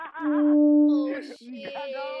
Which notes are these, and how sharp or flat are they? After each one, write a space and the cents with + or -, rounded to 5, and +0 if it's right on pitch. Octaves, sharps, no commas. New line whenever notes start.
D4 +15